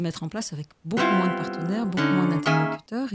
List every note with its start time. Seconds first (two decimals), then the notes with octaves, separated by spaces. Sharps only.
0.97 F#3 G3 B3 C4 E4 F4
1.97 D3 C#4 D#4
2.46 D#3 A#3 C#4 G#4 E5 G#5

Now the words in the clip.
mettre en place avec beaucoup moins de partenaires, beaucoup moins d'interlocuteurs